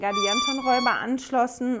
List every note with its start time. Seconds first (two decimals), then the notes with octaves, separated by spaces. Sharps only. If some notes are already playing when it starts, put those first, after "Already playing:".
0.11 D6
0.61 C#6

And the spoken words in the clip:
Gadiantonräuber anschlossen